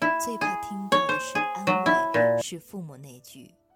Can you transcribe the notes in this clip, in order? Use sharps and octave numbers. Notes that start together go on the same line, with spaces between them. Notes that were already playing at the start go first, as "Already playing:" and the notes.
E4
G#4
C#5
C5
G#4
F#3
E4
A#2